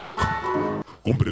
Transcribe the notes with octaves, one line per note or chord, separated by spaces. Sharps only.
A5 C#6 E6 F#6 A6 A#6
F#4 B5 C#6
G#1 G#2 D#4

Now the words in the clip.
Compre